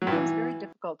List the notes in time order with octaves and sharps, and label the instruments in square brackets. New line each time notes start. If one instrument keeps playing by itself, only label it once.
[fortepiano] F#3
G2
E3